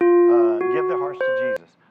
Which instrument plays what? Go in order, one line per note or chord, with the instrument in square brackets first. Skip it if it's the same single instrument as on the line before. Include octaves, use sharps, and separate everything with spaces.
[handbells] F4
F#4
C5